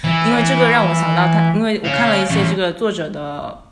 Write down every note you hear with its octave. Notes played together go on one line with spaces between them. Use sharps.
E3 E4
C#5 F5
E3 C#4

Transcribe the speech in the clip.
因为这个让我想到她，因为我看了一些这个作者的。